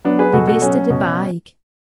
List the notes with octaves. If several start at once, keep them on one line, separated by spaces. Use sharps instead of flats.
F#3 B3 D4
G#4 B4
B2 F#4 A4
F#4 A4
F#3 C#4
B2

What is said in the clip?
Vi vidste det bare ikke.